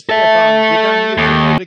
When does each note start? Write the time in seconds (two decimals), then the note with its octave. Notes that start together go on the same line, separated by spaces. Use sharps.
0.09 A4 E5
1.18 D#2